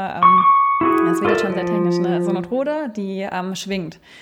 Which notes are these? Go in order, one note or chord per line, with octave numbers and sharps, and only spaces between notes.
C#6
C#6 D6
E4 F#4 G#4
F4 A4 A#4 D5 E5
F3